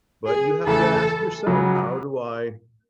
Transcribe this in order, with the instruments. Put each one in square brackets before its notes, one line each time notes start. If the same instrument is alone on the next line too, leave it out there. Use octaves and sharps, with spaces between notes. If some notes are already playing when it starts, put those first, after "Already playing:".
[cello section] G#4
[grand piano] C#3 E3 A3 [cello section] A4
[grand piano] C#2 C#3 F#3